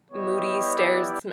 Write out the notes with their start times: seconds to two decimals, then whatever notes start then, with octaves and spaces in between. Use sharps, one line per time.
0.11 G3 B3 E4 G4 C#5 D#5
0.75 D5 E5